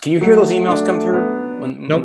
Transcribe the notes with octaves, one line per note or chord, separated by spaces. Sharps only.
F#3 A3
D4
B3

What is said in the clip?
Can you hear those emails come through? When, nope.